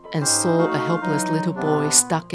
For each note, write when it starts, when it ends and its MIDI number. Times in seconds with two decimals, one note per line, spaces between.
0.21 0.49 44
0.21 0.55 61
0.21 0.99 63
0.21 0.55 67
0.21 0.55 72
0.58 0.99 57
0.58 0.93 66
0.58 1.22 77
1.02 1.41 52
1.02 1.75 54
1.02 1.45 63
1.56 1.98 48
1.56 2.21 59
1.56 1.98 62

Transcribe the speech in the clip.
and saw a helpless little boy stuck